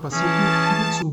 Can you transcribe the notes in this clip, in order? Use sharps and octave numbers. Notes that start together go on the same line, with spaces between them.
E3 C#4 G#4 A5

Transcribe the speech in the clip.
passiert nicht viel zum